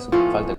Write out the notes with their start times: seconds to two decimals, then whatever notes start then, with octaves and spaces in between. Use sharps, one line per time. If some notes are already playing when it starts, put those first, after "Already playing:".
Already playing: B3
0.12 A2 F3 A3 C#4 F4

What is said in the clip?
su falta de